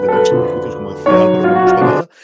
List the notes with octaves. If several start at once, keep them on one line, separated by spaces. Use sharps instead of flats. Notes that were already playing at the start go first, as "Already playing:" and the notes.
Already playing: D2 D3 F#3 B4
A4
B4
F2 D3 F3
G#2 F#3 C#5
F4
F#4
F4
D3 F3 G#3 D4